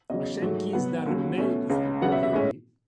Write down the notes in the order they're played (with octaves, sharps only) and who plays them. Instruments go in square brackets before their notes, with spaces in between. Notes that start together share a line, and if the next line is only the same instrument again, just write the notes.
[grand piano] E2 C#3 F#3 D#5
G#2 F#3 A3
B2 F#3 B3 F#5
D#2 C#3 F#3
B2 A3 C#4
C#2 C#3 G#3 C#4
E2 C#3 F#3 B3 F#5
E5
E5
A2 G#3 C#4